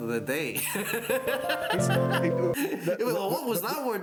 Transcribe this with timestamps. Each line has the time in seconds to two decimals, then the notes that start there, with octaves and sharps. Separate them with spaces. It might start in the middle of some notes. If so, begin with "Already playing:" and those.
Already playing: D3 A3 D5
1.10 C5
1.27 D5
1.44 F5
1.62 E5
1.78 C3 F3 A3 D5
1.96 C5
2.14 C5
2.30 B4